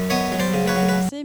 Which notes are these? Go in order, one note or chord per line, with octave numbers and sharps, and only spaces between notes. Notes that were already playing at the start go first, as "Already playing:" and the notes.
Already playing: F#2
B3 C#5 D#5
F#3
C5 D5
C#3
B4 C#5
F#3
B4